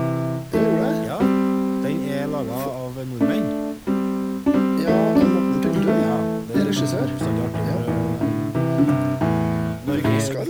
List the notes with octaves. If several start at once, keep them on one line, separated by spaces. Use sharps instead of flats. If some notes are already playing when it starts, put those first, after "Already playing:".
Already playing: C3 E3
E3 A3
G3 C4
A3 D4
G3 C4
D4
G3 C4
E3 A3
D4
G3 C4
E3
G3
E3 A3
D3 G3
G2 C3
G2 C3
E2 A2
E2 A2
E2 A2
A2 D3
C3 E3
D3
G2 C3
E2 A2
G2
A2